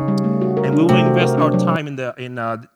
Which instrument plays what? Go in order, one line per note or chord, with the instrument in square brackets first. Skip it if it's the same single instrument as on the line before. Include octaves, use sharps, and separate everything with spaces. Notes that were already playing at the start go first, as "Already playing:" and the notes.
Already playing: [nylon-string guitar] C#3 [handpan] D#4
[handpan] G3
A3
F#4
A#4
D4
[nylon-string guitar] C3 [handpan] A3
[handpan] F#4
A#4
D4
F#3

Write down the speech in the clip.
And we will invest our time in the in, uh,